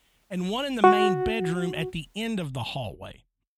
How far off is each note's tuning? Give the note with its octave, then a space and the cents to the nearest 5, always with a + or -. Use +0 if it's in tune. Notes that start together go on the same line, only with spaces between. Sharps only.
F#4 -5